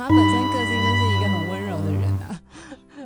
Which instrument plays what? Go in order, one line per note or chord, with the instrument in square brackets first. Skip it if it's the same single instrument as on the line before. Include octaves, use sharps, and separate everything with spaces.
[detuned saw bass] G2 [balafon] D#4 [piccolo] B5